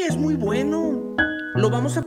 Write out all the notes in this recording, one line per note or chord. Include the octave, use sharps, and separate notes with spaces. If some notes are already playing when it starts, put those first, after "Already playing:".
E2
G#3
B3
D#4 F#6 G#6
B2